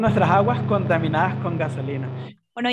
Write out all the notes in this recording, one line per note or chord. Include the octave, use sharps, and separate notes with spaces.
G#2 C3 E3 G#3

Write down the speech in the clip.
nuestras aguas contaminadas con gasolina. Bueno,